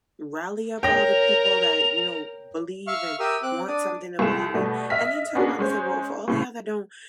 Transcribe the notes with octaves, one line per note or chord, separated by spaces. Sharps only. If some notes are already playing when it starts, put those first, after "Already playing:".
A#4 C#5 G5 A#6 F7
E5 F5 C#6 F6
G4 A#4 E5 D#6 E6
C4 D6 F#6
D4 D5 D#6
C2 G#3 A4 E7
B2 G3 A3
D#5 E5 F6 B6
B3 C#4 D4 F#4 G#4 A#4
G#3 C#4 C5
C2 A2 C#3